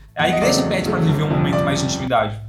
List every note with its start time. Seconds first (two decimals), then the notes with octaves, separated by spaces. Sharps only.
0.19 E2 F#5
0.33 D#5
0.42 C#3 F#3 A3 D5
0.64 E2
0.86 C#3 F#3 A3
1.09 G1
1.30 F2 C3 F3
1.53 D5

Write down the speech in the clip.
A igreja pede para viver um momento mais de intimidade.